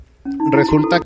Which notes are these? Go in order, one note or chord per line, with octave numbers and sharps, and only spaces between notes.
C#4
D#4
E4
F#4
A4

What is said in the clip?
Resulta